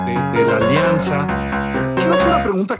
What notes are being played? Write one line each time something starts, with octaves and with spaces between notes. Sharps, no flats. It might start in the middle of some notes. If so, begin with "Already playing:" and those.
Already playing: F#2 G#5
C#3
G#3 A#4
C5
F#1 C#5
C5
F#2
F#3
C#2
C#2
C3
F#3 C5
C#5
C#2
F5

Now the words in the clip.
de, de la alianza. Quiero hacer una pregunta